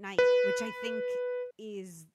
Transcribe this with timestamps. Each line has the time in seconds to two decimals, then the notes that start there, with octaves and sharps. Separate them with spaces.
0.18 B4